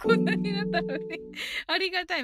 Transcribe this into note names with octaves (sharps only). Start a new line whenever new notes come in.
E3 F#3 B3 D4 A4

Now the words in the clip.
になったのにありがたい。